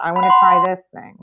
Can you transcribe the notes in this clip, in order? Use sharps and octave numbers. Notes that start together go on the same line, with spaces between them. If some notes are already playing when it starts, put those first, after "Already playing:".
B5
F#5
C6